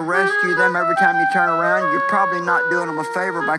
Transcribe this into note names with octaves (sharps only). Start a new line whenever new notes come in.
G4
G#4
G#4
B4
E5
G5
G5
G5
E5
D#5
C#5
B4
A#4
G#4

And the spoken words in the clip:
rescue them every time you turn around, you're probably not doing them a favor by